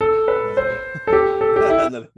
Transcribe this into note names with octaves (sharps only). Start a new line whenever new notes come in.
A4
B4
C5
A4
G4
A4
G4
E4